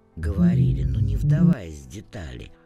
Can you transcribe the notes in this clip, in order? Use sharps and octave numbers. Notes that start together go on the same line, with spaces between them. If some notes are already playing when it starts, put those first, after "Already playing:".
D#2
F3
C3
A1
B1
G#2
G#1
D3
F3